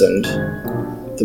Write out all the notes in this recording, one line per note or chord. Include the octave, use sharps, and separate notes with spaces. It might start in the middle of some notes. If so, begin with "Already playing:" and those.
Already playing: F#6
F#1 F#2 D#3 G#3 C4 G#6
B1 A#2 G3 A#3 D4
C4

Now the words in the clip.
and the